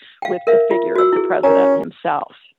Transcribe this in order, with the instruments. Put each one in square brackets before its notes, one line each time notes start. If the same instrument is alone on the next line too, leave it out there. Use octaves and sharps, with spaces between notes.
[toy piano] F5 G5
A#4 E5 F5
F4
F#4 E6
E4 G#4
[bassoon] C#4 [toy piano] A#4 G5 A#5